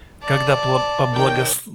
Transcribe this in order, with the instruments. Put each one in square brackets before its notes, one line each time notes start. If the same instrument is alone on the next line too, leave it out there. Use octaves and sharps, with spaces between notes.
[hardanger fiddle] D5 A5
[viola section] D#3 C#5 G5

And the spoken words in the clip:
когда по, благо...